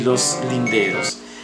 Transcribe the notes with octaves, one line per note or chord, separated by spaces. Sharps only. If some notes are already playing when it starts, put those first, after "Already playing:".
D3 G3
F3
A3
C#7
C3 D#4 F5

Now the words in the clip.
los Linderos.